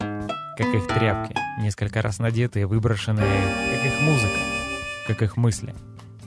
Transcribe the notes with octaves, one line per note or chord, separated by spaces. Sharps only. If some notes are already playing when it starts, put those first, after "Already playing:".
G#2
E5
B3
A2
G#5
C2 A#3 C#4 G4 D5 D#7